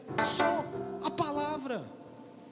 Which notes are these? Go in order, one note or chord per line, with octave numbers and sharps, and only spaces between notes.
G2 D3 F3
A3 D4
A3 D4
C2 C3 G3 F4
A1 G3 D4